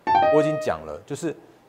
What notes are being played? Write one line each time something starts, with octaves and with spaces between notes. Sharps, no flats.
A5
G5
D#5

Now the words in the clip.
我已经讲了，就是